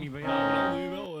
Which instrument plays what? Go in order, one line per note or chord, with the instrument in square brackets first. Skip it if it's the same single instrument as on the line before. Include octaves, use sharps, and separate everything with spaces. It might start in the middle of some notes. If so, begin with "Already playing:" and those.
[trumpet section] C4 D#4 A#4 D#5 G5 [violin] C#4